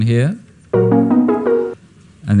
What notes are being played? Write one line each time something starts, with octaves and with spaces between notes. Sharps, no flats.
A#2 F#3 F#4 A#4
A#3 C#4
B3 D#4
E4 G#4
F#4 A#4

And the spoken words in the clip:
here. And